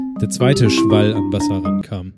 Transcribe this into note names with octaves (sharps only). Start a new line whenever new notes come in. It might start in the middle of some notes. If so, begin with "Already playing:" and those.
Already playing: C4
G3
G3 F#4
G4
C4 E4
E4
D4 F#4
D4
D4
G3